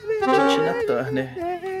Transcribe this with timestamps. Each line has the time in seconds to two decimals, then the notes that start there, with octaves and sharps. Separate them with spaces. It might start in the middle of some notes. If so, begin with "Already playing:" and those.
0.21 G4
0.27 C4
0.32 G4
0.37 C#4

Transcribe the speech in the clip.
de Tina Turner.